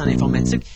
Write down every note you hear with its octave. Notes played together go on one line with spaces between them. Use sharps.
B1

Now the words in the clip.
en informatique.